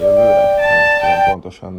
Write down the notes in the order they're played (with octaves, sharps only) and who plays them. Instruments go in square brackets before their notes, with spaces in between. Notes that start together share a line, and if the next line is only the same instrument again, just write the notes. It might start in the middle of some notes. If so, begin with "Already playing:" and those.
Already playing: [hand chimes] D5
[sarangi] G5
A5
G5